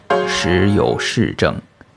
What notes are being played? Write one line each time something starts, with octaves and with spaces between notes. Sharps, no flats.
F#3 G#4 C#5 F5 C6 G6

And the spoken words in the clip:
时有事症。